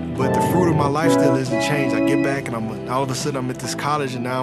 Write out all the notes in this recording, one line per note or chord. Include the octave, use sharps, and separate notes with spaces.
F#2 A2 C3 D#3 A5
B2 C#4 E4 B4
C#4 E4 B6 D#7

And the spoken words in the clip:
but the fruit of my life still isn't changed. I get back and I'm all of a sudden I'm at this college and now